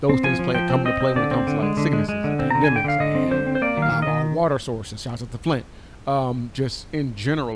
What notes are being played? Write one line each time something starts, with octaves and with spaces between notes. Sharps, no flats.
C4
F3 G#5
F3
F3 G5
C4
C4 D#5
C4
D3 D5
C4
D3
G#3
D3
G#3
G#3
D3
C4
D3 A#5
G#5
D3
G5
D3 F5
D3 D#5
C4
D3 C5
C4
C5
A#3 D5
D#3 F5
D#3
D#3 D#5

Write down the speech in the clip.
those things play come into play when it comes to like sicknesses and pandemics and Um, our water sources shouts out to Flint um just in general